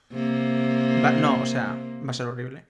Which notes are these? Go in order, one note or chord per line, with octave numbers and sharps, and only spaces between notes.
C3 A#3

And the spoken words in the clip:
Va- no, o sea, va a ser horrible.